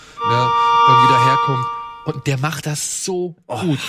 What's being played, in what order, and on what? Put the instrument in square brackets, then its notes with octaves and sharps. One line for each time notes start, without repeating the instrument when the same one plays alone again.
[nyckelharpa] A#4 D6